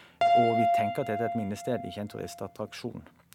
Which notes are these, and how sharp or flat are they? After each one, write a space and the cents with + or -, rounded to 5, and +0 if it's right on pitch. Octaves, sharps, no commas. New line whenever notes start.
F5 -20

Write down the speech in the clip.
Og vi tenker at dette er et minnested, ikke en turistattraksjon